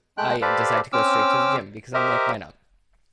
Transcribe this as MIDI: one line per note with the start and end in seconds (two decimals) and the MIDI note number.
0.18 0.35 56
0.18 0.35 57
0.18 0.35 79
0.18 0.35 90
0.42 0.80 67
0.42 0.80 69
0.42 0.80 71
0.42 0.80 72
0.42 0.80 74
0.42 0.80 77
0.93 1.56 60
0.93 1.56 61
0.93 1.56 86
0.93 1.56 88
0.93 1.56 89
1.94 2.31 67
1.94 2.31 70
1.94 2.31 72
1.94 2.31 75
1.94 2.31 76
1.94 2.31 82